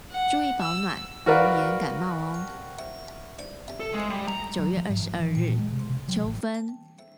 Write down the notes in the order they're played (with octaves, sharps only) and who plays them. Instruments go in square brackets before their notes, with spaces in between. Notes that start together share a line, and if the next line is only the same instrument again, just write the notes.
[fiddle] F#5
E6
[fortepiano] F#4 A#4 B4 D5 F5
[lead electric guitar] A4
G#3
G3
A#5
[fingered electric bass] F#3
F3
G#2
F3
E3
A#2
G#3
C3
C3
F#3
A1